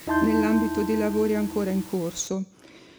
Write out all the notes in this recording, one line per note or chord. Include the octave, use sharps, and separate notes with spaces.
E2 D#4 E4 A5 C6 G6